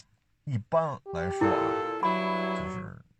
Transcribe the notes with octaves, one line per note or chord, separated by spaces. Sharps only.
G4
A#2 E4 A4
G2 F#3 E4 B5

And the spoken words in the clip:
一般来说啊，就是